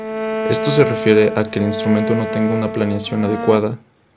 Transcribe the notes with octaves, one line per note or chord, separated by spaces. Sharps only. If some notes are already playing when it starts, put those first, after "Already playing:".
Already playing: A3
A3
A#3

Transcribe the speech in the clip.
Esto se refiere a que el instrumento no tenga una planeación adecuada